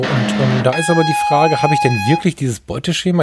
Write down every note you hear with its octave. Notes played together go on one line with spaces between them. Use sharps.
C2 G#2
G#5